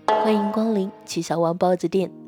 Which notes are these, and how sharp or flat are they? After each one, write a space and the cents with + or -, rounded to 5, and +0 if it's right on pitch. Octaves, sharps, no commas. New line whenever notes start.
A3 -30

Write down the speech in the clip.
《欢迎光临七小王包子店》